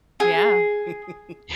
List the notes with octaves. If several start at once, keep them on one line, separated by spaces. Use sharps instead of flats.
G#4